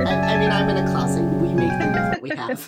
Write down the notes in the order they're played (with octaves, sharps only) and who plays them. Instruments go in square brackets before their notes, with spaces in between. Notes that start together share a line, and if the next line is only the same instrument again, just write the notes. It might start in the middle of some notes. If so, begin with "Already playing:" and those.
Already playing: [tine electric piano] F#2 F#3 D5 E5
C#3 G#5
A5
F#2 G#5
G5
C#3
F#3
C#3
F#3
B2 G#5
G5
G#3 G5
F5